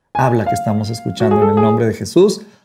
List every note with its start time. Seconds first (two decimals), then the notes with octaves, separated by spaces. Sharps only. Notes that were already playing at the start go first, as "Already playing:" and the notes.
0.15 G#5
0.46 F5
1.20 F#4
1.31 G#4
1.42 A4
1.57 G#4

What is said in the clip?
Habla que estamos escuchando en el nombre de Jesús.